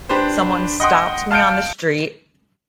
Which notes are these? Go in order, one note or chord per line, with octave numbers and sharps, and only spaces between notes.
D4 G4 B4 C5
D#5 F#5 G5 C6 D#6
F5 A5 F6 G6 C#7 D7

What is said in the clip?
someone stopped me on the street,